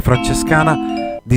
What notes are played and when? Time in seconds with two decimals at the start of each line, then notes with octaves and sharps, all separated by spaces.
0.14 A3 C4 E4 F5
0.47 F5
0.59 A3 C4 E4 F#5
0.74 F#5
0.89 F5
0.97 D5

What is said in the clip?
francescana di